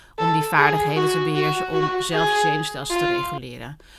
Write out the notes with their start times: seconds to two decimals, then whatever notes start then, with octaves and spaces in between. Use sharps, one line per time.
0.19 A4
0.58 G#4
0.96 F#4
1.36 F#4
1.74 F#4
2.13 G#4
2.90 F4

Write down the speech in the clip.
Om die vaardigheden te beheersen, om zelf je zenuwstelsel te reguleren.